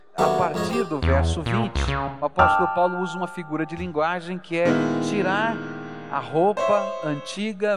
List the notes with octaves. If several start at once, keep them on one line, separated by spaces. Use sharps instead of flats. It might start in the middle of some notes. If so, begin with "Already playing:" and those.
D#2 F#3 A3 B3 D4 C#6
F2 G#2 C#5 D#5
C4 G4
E2
A#2
C#2
C#3
D#5 G5 A5 D6 E6 F6
A#2 D#3 G#3 B3 E4
C5 C#5 E5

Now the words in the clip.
a partir do verso 20, o apóstolo Paulo usa uma figura de linguagem que é tirar a roupa antiga,